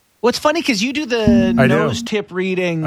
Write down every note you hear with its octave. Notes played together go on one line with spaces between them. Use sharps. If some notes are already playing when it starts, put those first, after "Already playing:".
A#3